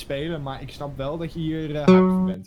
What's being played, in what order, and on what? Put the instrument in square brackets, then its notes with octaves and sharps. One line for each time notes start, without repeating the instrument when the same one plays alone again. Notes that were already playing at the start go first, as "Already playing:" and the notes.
[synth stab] F#3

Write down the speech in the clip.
spelen, maar ik snap wel dat je hier eh, hyped voor bent.